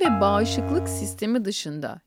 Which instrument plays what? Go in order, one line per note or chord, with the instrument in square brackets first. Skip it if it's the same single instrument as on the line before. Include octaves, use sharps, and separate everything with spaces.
[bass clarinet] F#2 [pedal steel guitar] F5 G#5 E6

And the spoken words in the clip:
ve bağışıklık sistemi dışında